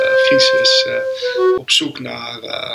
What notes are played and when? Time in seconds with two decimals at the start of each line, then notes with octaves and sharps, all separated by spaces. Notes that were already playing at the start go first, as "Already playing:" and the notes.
Already playing: C5
1.22 B4
1.37 F#4